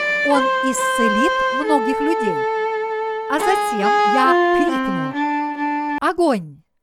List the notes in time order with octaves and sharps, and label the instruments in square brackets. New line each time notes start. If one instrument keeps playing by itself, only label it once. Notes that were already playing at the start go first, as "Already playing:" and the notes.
Already playing: [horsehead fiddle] D5
C5
C5
A4
G#4
G#4
F4
C4
D4
D4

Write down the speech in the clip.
Он исцелит многих людей. А затем я крикну «Огонь!